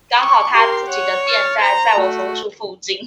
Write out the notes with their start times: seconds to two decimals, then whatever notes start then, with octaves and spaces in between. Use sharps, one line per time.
0.21 C#6 D6
0.53 G4 A#4 C6 C7
0.89 C#5 F#5
1.29 F6 A6
1.61 C5 A#5
1.96 A3 F#4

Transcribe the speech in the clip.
刚好他自己的店在在我服务处附近。